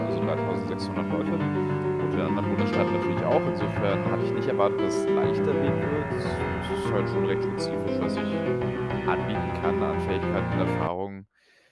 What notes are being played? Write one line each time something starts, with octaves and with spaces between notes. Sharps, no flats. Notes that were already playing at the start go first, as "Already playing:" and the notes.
Already playing: A2 E3 A#3
G3
A2
A#3
G2
G2
G2
G2
D#3
G2
D3
F#3
D3
F#3
D3
G2
G#2
F3
A#3
F3
F3
F3
A1
F3
F3
A1
A1
F3
A#2
G3
A#2
G3
G3
E4
G3
G3
A1
G2
E3
A1
F#1
F#1
B2
E2
F#1
F#1
G3
A#2
A#2
G3
G3
G3
E3
G2
C4
G#3
G#3
E3
B2
C2
B2
C2
F#3
B2
F2
F2
G3
G3
F2
F2
F3
A#2
A#1
A#3